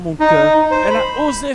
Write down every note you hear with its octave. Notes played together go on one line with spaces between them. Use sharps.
D#4
C5
B5